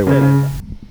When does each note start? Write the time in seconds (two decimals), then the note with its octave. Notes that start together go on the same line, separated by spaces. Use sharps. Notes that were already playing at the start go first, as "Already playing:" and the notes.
0.07 C#3
0.21 C#3